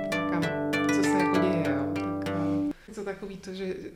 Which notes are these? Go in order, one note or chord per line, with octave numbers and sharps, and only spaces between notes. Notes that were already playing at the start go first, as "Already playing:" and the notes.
Already playing: D3 G3 E5
G2 D5
D3 E5
G2 D5
B4
G3 A4
G4
G2 E4
G2
G3
G2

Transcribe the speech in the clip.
Tak říkám, co se jako děje, jo? tak je to takový to, že